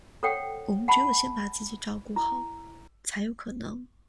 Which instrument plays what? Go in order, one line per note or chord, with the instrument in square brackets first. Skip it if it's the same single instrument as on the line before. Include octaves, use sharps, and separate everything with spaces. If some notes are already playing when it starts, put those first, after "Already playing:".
[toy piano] A4 C5 C#5 F#5 G5
F#5 A5 B5
E4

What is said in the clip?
我们只有先把自己照顾好，才有可能